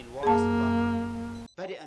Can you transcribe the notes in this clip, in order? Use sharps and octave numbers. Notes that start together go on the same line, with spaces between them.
F#2 A#3 G#4 A5